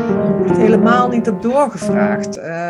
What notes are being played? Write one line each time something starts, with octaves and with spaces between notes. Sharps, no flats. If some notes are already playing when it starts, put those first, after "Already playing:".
Already playing: A3 A#3
G3
G#3
G3
F#3
F3
F#3
G3
G#3
G#3
G3
G#3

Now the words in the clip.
Ja. Ik helemaal niet op doorgevraagd,